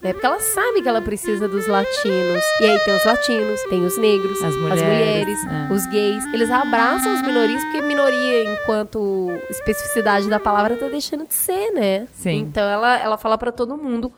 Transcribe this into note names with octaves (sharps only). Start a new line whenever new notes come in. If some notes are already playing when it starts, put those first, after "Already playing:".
F4
G4
A4
A4
G4
F4
F4
G4
A4
A#4
C5
D5
A#4
C5
D#5
D#5
F5
D#5
D#5
D#5
D5
C5
G4
F4
D#4
C4
D4
C4
C4
C4
D4
D#4
D5
D5
D#5
D#5
D5
D5
C5
D5
D5
A4
G4
A4
G4
A#4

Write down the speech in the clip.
Né? Porque ela sabe que ela precisa dos latinos. E aí tem os latinos, tem os negros, As as mulheres, mulheres, é. os gays. Eles abraçam as minorias, porque minoria, enquanto especificidade da palavra, tá deixando de ser, né? Sim. Então ela, ela fala pra todo mundo.